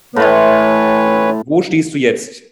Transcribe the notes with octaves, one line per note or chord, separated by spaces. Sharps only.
A2 E3 B4 C#5 C6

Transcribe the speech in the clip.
Ja wo stehst du jetzt?